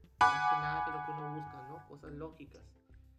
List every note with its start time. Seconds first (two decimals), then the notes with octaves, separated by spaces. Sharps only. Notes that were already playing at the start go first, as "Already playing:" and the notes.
0.21 F#5 G#5 B5 D6 F#6